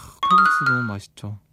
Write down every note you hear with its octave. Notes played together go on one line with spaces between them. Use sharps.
C#6
D#6
F6
F#6
F6